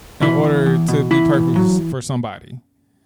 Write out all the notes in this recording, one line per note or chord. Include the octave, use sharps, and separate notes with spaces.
B2 E3 E4
E2
E2
B2
E2 E3 E4
E2
F#3